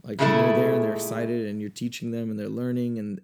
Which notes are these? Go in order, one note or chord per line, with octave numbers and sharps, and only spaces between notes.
A#2 C#3 G#3 A3 E4 A4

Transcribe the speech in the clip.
Like when they're there and they're excited and you're teaching them and they're learning and